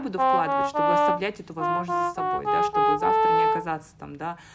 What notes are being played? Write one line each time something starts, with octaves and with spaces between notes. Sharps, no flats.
C4
C#4
D4
F4
F4
F#4
G#4
G#4
A4